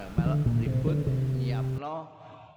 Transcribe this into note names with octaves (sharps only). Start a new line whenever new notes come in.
E3
D3
A#2
C3
D3
C3